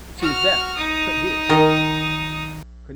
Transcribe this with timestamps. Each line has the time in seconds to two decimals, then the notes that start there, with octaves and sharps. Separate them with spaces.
0.19 F#4 F6
0.77 D#4 D#6
1.49 D#3 A#4 D#5